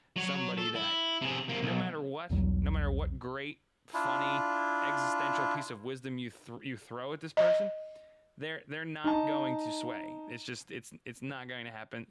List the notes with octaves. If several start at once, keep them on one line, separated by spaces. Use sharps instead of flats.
F#3 C#5
A4
E4
C3 G#4
C3 A#3
B1
B1 E2 F#3 G3
D4 E4 F4
D#5
D#4 A5